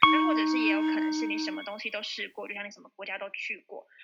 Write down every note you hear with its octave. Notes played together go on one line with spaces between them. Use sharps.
D#4 C#6